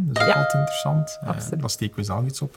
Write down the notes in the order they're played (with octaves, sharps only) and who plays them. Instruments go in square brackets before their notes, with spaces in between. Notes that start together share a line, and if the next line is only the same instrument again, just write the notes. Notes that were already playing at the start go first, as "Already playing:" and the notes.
[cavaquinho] D#5 F5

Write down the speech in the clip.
dat is ook Ja. altijd interessant. Eh, Absoluut. daar steken we zelf iets op.